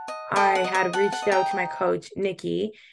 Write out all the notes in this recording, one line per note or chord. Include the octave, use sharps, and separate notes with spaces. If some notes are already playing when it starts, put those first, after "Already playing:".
Already playing: F#5 A5
D#5
A4 D#5 G5
F#5
D#5
D#5
A4 F#5
F#5
D#5
G5 A#5
D#5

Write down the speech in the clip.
I had reached out to my coach, Nikki,